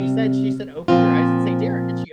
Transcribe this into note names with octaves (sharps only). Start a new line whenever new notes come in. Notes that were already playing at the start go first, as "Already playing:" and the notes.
Already playing: C3 G3
A#2 F3 C4 F4